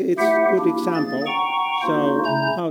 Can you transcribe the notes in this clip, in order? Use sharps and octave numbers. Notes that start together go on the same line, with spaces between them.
A3 E4 G4 C5 E5 F#5
A#3 D4 E4 G4
A#3 G#4 A6
F#5 G5 A#5 C#6
A#3 D#4 F4 F#4 C5
C#3 A3 C#4 E4 A#5 G6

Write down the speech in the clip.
it's good example. So, how